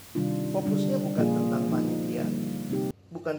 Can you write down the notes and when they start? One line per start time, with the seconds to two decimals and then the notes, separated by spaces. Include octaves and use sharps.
0.15 C3 D#3 G3 D4 F4
0.66 D3 G3 D4
1.17 A#2 F3 A#3 F4 G#4
1.68 F3 A#3 D#4
2.18 D3 G3 A#3
2.69 C3 G3 C4 D#4 G4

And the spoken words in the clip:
Fokusnya bukan tentang panitia, bukan